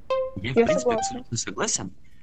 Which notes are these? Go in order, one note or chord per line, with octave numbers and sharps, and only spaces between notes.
C5
F5
D#5
G5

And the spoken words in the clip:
Я, я в принципе, согласна. абсолютно согласен.